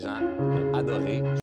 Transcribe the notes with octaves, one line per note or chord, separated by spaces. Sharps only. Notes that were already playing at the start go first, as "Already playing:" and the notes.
C#4
F4
C#3
C#3
C#4
C#4
C#3